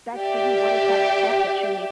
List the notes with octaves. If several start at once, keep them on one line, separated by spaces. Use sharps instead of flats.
G4 D5 E5